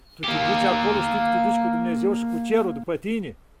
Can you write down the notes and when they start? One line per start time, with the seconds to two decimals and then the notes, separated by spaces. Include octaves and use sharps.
0.24 A#3 G4